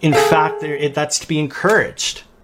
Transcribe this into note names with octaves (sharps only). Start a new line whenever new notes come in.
G#4 A4 F5